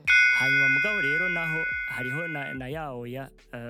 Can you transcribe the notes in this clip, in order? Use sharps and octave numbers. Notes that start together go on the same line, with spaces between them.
F#6 C7 C#7 D#7